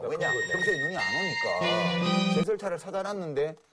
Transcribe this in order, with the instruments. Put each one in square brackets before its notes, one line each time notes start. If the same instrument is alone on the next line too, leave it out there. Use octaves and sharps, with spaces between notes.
[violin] A#6
A#5 C7
[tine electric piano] F3 [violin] B4 D5
[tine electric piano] F3 G3 [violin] G5 D#6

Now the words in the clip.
왜냐? 평소에 눈이 안 오니까 제설차를 사다 놨는데